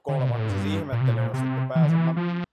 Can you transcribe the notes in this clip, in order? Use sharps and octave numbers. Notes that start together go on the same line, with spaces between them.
D3
C3
A#2
A2
G2
A#2
C3
A#2
C3
E3
D3
E3
F3